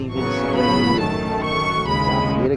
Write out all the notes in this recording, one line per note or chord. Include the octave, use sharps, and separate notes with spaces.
F#2 C#3 F#3 B3 C#6
B5
F#2 D#3 A3 A5
C#6
D#2 C#3 G#3 B5